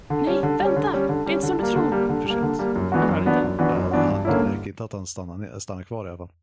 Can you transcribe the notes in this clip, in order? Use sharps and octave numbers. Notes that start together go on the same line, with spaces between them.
D3
G3 C#4
D3
G3
C#4
D3
G3 C#4
D3
G3 C#4
D3
G3 A#3
D3
G3 A#3
D3
G3 A#3
D3
G3 A#3
F#2
E3 B3 D4 F#4
F#2
E3 B3 D4 F#4
F#2
E3 B3 D4 F#4
F#2
E3 B3 D4 F#4
G2
D3 A#3 C#4 E4
G2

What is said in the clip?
Nej, vänta! Det är inte som du tror! För sent. Han hör inte. Ja, han, du märker inte att han stannar, stannar kvar i alla fall.